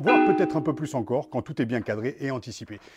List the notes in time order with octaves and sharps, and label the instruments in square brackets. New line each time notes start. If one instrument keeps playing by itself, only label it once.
[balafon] B3 D#4 F#4 G#4